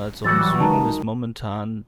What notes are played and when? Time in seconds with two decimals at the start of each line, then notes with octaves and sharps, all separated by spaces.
0.24 E3 F#3 G3 F#4 D6 E6 A6
0.60 D#3 G#3 A5 A#5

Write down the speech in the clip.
als auch im Süden, ist momentan,